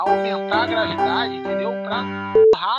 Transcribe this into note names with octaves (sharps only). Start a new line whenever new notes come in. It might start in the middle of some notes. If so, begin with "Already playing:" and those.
G3 G4
G2 E4
E4
C3 G4
G3
G2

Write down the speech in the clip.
aumentar a gravidade, entendeu? Pra porrar